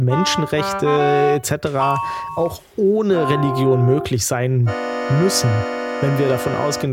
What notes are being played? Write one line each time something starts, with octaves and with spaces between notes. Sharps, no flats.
D4
G3
C4
F#4
A#5 C#6 E7
C3 F4
B3 D4 F4 D#5 F#5 F6